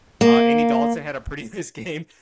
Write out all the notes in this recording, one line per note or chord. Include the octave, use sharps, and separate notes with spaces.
A#3